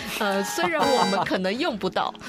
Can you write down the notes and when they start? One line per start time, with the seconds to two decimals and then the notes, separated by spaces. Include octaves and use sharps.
0.24 G#5 A#5
0.81 A#3 A#4 B4 F5 G5 G#5 B5